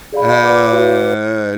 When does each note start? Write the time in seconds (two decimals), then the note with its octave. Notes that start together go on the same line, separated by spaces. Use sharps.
0.12 G#4 D5 F5 B5
0.42 B4 D5 F#5 D6
0.72 F#4 B4 D5 F5